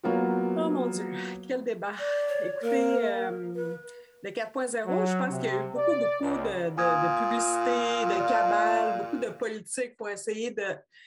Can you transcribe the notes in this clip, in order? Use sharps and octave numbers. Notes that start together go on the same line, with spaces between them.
F#3 A#3 B3 F4 F#4
D5
C#5
A#3 A#4
B4
F#3
C3
D5
C#2
A#2 F4 G#5 D#6 G#6
D5 F5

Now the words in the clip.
Oh mon Dieu, quel débat. Écoutez, euh, le 4.0, je pense qu'il y a eu beaucoup, beaucoup de, de, publicité, de cabale, beaucoup de politique pour essayer de